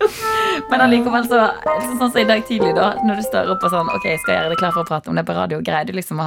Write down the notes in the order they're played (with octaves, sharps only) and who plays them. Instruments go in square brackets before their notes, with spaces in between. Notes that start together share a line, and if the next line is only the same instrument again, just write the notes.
[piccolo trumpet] A4
[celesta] E5
A#4
G#5
A#4
[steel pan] D#5 A#5 C6
C5
G4 A#4 C5
[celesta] G5
C5
E6
D6
B5
D#7
C7
F6
F#7
E6
D6